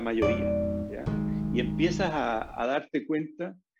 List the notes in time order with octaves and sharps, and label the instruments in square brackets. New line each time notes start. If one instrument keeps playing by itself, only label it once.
[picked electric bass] F2 G#2 B2 [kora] D5
[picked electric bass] B1 D#3 G#3